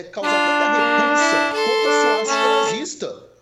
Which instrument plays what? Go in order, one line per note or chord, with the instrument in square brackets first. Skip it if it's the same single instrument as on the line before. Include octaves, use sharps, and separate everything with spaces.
[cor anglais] D4 [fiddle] F4
[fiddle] A#3
E4
A4 C6
[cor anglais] D4
[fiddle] A3 A4 [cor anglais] C#4